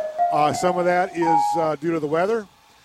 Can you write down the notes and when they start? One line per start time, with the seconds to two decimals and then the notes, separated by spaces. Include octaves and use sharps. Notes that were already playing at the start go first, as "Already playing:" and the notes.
Already playing: D#5
0.19 F5
0.54 F#5
1.22 A#5
1.27 G#5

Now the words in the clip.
Uh, some of that is uh, due to the weather,